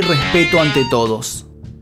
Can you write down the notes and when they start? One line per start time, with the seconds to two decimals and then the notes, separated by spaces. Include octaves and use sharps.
0.02 A4
0.20 F#2
0.35 F4
0.58 G#3
0.75 A#5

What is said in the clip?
respeto ante todos